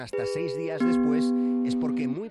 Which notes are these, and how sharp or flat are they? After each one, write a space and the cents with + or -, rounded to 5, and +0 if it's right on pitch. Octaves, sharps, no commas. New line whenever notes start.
G#4 -40 B4 +0
B3 +0 G4 +0